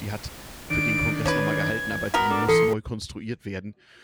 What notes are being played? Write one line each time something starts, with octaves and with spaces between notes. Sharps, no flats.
D#3 D4 D7
C#4 B4 G#6
B2 B3 A#4 B5
D4 A4 D6
E3 A4 C6 C#7